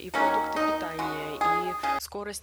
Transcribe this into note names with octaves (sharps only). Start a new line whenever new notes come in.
D#3 F#3 A#3 C#4
D#4
C#3 G#3 F#4
G#4
C#3 G#4